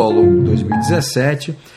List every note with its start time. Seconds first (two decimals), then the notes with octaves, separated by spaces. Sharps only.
0.10 F4
0.23 F#2
0.39 C3
0.51 A3
0.72 G#5
0.84 G#2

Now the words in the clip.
ao longo de 2017,